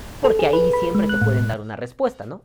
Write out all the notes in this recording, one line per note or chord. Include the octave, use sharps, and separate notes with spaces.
A4
G#4
B4
B5
G#3
F#6
A2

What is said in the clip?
porque ahí siempre te pueden dar una respuesta, ¿no?